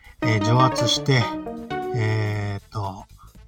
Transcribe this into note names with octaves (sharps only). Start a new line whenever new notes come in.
F#3 D#4 D#5
D#4 D#5
A#3
D#4 D#5
D3 C#5
D4 D5
D3
F#3 D#4 D#5
A#3
D3 F#4 F#5
D3
F#3